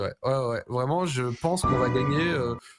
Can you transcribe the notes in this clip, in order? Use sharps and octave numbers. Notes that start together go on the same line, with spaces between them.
B1 F2 A#2 F#3 B3 D4 B4 D6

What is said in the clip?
Ouais. Ouais, Vraiment, je pense qu'on va gagner euh,